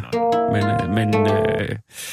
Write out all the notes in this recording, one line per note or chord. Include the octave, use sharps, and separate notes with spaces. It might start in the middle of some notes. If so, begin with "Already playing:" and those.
A#3
E4
F4
F4
A3
G4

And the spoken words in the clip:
nå, nå, nå. men, øh, men øh,